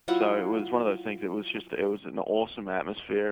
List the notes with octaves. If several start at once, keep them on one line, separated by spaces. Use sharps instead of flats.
F#3 E4 F4 F#5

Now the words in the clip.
So it was one of those things. It was just it was an awesome atmosphere.